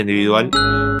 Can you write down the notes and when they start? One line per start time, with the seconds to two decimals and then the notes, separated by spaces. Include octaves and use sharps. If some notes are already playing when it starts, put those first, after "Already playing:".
0.11 F#3
0.53 G#1 C#4 G#4 E6 F#6